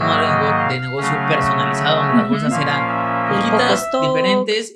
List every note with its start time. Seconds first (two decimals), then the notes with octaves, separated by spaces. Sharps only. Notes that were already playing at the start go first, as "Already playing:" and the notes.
Already playing: G#2 D#3 F#3 A#3 E5
0.21 D#5
0.59 F5
0.98 C#3 F#3 A3 C#4
1.36 E5
1.75 E5
2.50 A#2 F3 A#3 C#4 F5
2.89 E5
3.27 D#5
3.66 E5